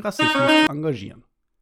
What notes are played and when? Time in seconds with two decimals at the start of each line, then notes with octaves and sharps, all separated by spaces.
0.19 D#4
0.34 C#4
0.48 D#4